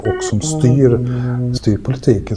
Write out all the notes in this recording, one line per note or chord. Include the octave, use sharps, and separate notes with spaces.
F#4
D#3
B2